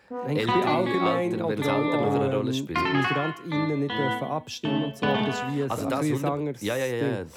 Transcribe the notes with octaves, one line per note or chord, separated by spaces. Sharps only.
B3
F#3 B3
D4
C#4
A2
D4
G#2
F#2 F4
A4
G#4
F#4
F4
G#2 D4
A2 B3
C#3 A3
G#3 B3
A3
B3
C#4